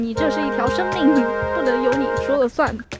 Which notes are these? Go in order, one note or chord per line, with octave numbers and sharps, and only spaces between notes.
G#3 A#4 C5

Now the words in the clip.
你这是一条生命，不能由你说了算